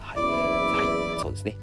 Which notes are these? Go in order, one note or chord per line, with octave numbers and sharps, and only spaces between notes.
F#1 E2 E4 D5